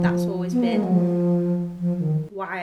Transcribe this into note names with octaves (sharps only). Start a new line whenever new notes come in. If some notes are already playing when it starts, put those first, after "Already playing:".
Already playing: F3
B3
A#3
G#3
F#3
F3
F3
D#3